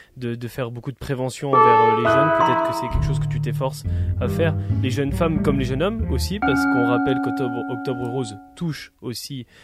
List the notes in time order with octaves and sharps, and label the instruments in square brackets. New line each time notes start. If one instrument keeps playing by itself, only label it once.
[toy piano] G#4 [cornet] A4
[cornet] E4 [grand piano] E5 D#6 F#6
[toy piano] A#5 C6
[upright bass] A2 D3
[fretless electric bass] G1 F2
G2 D#3
G#2 A3 C#4
B1 F#3
A1 G3 A3
D#2 F3
[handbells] C#4 F#5 F6